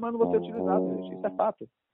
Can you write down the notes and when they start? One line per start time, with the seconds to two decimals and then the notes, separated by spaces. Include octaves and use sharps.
0.22 F2
0.57 F#2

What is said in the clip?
mas não vou ser utilizado, presidente. Isso é fato.